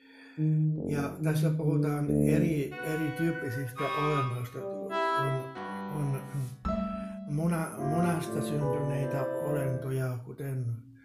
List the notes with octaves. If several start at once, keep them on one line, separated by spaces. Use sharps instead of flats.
D#3
F#1
D#3
D3
D2
F#4 B4
G3 C#6 D#6
G3
E4 G4
G2 F#4
G3 A3 E5 E6
G#2 A#3 E4 F4 G4
A2 D5
B2 G#4 B4
E4 C5
E2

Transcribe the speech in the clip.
Ja tässä puhutaan eri, erityyppisistä olennoista. On, on muna, munasta syntyneitä olentoja, kuten